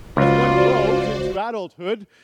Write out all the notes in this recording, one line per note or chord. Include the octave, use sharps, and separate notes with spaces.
C#2 F4 F#4 C5 D5